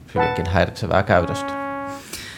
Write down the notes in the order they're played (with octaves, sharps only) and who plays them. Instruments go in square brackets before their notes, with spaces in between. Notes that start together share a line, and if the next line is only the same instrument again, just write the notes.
[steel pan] B4 F#5 A5
[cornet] C#4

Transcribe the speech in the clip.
hyvinkin häiritsevää käytöstä?